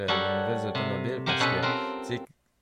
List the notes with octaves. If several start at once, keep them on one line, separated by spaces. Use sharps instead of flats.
G3 F#4 G4 A4 A#4 C#5
C3
G4 A#4 C5 F5 F#5 G#5
B2 C#4 A4 B4
C4 F4 A#4